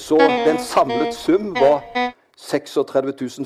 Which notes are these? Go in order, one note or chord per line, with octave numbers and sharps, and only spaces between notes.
C#4
B3
A#3
B3
A#3
B3
A#3
B3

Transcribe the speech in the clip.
så den samlet sum var 36